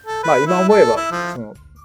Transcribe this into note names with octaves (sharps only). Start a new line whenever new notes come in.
A4
B4
E4
A4
E4
F3